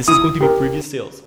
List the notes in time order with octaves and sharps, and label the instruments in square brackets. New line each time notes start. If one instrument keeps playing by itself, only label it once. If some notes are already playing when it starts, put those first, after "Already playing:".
[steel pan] E4 D#6
G4 A#4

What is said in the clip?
this is going to be previous sales.